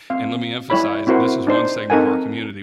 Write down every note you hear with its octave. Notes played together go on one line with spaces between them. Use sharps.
C4 F5
G3 E4 C#5 B5
C4 E4 F#4 A#4 C5 F#5
D4 D#4 C5
C4 D#4 A4 A#4 F#5 G#5